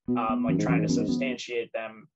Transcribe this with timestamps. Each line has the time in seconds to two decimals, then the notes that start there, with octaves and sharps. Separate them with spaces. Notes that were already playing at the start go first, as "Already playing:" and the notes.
0.08 B2 B3
0.29 B3
0.48 F#2 E3
0.59 G#2
0.68 F#2 E3
0.79 G#2
0.89 F#2 B3
0.99 G#2
1.08 F#2 B3